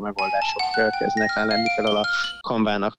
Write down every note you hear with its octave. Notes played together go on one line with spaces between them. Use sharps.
G#5
A5
F#5
F#6
G5
A#6
F6
F5
D7
G7
F6
F#7